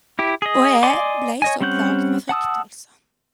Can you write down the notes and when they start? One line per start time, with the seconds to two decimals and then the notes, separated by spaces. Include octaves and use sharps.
0.19 E4 G4
0.42 G#4 D#5
0.83 D5 D#5 G#5 C6 D6
1.42 C#5 D#5 G#5
1.61 G3 C4 C#4 F#5 G6
2.29 F#5 A5 D#6 E6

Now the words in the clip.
og jeg ble så plaget med frykt, altså.